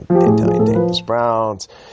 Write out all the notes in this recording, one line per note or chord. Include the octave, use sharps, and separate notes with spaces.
F3
G4
A2 G#4
F3 G#4
A2 A4
A#4
F3 B4